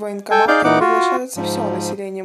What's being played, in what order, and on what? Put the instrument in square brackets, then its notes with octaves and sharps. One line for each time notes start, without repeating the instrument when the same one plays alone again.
[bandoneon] A4 G5 G#5
D#4 G#4 D5 F5 D6 G6
A#2 E3 D#4 F#5 D6
F4 F#4
G#2 F3